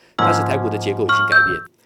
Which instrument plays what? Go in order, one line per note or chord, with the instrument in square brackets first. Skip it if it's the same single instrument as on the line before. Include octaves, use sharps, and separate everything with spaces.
[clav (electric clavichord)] G#2 F3 A#3 C#4 [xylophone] C6 E6
[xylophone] C#6 F6
E6 G6